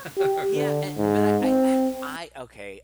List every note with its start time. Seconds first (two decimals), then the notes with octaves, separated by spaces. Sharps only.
0.17 G4
0.54 D3
0.98 G#2
1.42 C4